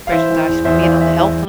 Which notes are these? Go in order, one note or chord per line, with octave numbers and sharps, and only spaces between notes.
F5
E3 C5 E5
E3
E2
E2 C5 E5
E3 D5 F5
E3 C5 E5
E3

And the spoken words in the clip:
percentages... maar meer dan de helft van